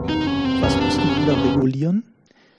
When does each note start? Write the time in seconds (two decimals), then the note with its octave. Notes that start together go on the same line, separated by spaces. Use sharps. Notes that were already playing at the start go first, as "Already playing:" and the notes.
Already playing: F#1 E2 C3
0.09 D#4
0.27 C#4
0.45 C4
0.63 F#1 E2 C3 C#4
0.81 D4
0.98 D4
1.09 C#4
1.17 D4
1.35 E2 C3 C#4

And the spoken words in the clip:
Was müsste man da regulieren?